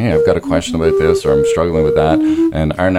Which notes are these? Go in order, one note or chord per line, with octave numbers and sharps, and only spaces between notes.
A#4
C#4
B3
G4
A#4
A#4
D#4
E4